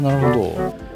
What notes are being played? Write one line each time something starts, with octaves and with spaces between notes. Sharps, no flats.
D3 B3 F#4 A4 D5
D3 F#3 B3 F#4